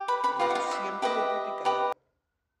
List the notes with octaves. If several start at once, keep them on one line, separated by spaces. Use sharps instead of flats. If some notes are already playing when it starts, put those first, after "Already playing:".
Already playing: G4
B4 B5
B4 B5
F4 G4 B4 D#5 F5
F#5
F4 F5
E5
G4 B4 D#5 E5
G4 B4 D#5